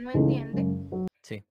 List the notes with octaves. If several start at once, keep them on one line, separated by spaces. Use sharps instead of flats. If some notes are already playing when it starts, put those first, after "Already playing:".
C#2 C#3 E3 A3 D#4
F#2 C#3 G#3
F#3